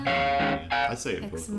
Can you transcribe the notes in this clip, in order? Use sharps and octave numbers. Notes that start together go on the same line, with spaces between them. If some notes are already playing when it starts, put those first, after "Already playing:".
F2 C#5 F5
D#3 G#3 C#4
F5 G#5